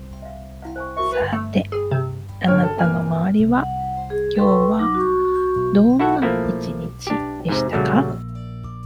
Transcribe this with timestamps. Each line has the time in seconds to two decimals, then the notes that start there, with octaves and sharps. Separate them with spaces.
0.22 E5 F5
0.62 E4 F5 F#5
0.76 C5 G#5 C#6
0.97 F#4 A#4 E5 C#6
1.12 B4
1.32 A3
1.72 G#4
1.91 C3
2.47 A1 D3 C#5 G5 F6
2.63 A4
2.77 F1 E3 A#3 G5 G#5 F6
3.61 F#5
4.10 G#4
4.36 A4 B4 G5 C6 C#6
4.79 F#3 D#4 D6
4.95 F#4 C#6
5.99 E4 F#4 A4 E5 F#5
6.22 F3 A3 A#3 E4
7.07 D4 G4
7.49 G#2 C3
7.73 C#3 F#3 G3 A3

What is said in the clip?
さて、あなたの周りは今日はどんな一日でしたか？